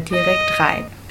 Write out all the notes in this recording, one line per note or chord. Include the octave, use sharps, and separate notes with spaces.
D#5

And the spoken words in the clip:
direkt rein.